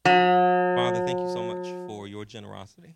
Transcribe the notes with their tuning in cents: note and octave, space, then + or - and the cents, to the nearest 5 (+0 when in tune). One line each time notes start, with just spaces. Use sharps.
F#3 -45